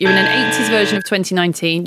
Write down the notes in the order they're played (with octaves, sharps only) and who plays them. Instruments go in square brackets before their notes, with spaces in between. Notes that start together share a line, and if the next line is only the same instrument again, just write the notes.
[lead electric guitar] D#4 A4 [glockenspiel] G6 G#6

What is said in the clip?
You're in an 80s version of 2019.